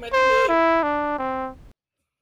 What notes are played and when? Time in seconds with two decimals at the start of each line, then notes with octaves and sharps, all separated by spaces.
0.13 C5
0.48 E4
0.83 D4
1.19 C4